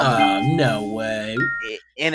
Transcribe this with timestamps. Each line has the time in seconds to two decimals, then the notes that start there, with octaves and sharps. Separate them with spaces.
0.18 D4 G5 C7 D#7 G7
1.37 F6 A#6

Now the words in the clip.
uh, no way. in